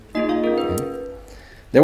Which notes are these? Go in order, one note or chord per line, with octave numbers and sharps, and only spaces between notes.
A#3 D#4 F4 G#4 D#5
F4 F5
C#4 G#4 A#4
B4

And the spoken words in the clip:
There